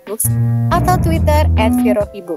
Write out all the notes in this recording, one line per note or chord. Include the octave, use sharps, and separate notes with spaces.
A#2
B1 E3 G#3 D4
E1 A1 E2
E2
B3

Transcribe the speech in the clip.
atau Twitter at.